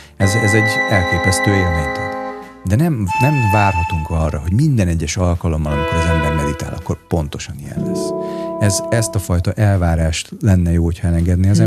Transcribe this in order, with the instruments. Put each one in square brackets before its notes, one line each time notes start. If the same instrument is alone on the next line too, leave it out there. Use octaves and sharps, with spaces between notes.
[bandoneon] G#3 C4 [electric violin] B6
[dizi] A5
[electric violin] E4 B4
[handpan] D#3 F#3 A3 [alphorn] E4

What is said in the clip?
ez, ez egy elképesztő élményt ad. De nem, nem várhatunk arra, hogy minden egyes alkalommal, amikor az ember meditál, akkor pontosan ilyen lesz. Ez, ezt a fajta elvárást lenne jó, hogyha elengedné az hmm.